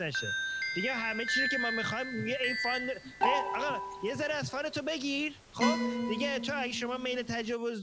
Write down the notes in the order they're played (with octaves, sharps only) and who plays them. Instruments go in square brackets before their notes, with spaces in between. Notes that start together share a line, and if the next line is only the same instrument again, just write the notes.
[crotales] G6
C7
A6
B6
[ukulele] G4 A5 B5
[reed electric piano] A#3 [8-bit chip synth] B4 B5 C7